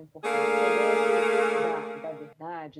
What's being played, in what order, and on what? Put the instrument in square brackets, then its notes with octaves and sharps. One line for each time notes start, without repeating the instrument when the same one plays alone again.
[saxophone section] A3 A#3 D4 G#4 F5